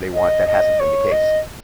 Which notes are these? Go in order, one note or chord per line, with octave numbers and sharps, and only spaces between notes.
D#5
D#5
C#5
D#5